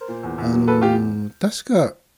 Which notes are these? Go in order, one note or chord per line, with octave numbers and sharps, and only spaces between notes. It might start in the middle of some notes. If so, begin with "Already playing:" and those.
Already playing: A#4 C5
A#2
E2
E2
F#3
E2 A4 B4
E2 F4 G4